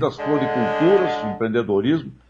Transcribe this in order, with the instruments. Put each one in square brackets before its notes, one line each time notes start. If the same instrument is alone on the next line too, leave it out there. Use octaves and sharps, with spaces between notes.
[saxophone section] D3 G#3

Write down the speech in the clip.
das floriculturas, empreendedorismo,